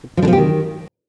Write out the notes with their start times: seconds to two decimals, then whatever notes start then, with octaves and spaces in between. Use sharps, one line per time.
0.17 F3
0.22 D3
0.28 F3
0.33 G4
0.38 D#3